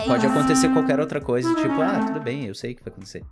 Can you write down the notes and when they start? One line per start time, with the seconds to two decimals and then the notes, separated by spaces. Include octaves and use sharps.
0.05 C4
0.18 A3
0.30 C4
1.42 E4
1.55 D#4
1.68 C#4
1.81 C4
1.94 A3